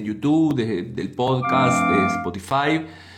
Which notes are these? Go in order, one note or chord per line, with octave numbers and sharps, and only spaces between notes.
G2 F3 A3 C4 F5 D6